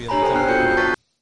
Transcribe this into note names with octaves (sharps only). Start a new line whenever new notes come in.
D4 G4 C#5 G#5 A#5 B5
A4 C5 G5
B3 D4 G5 F6 F#6 C7
B3 F4 F#4 A4 G6 C#7
G6
A5 C#6 A6 B6